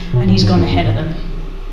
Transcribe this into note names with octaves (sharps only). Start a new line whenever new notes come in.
B2
A2
G#2
F#2
F#2
A2